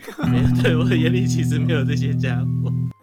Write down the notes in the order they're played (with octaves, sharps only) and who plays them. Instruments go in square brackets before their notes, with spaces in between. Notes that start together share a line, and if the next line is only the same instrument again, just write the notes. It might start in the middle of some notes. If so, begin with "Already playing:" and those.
[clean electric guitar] E2 B2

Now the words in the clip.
没有，对，我的眼里其实没有这些家伙，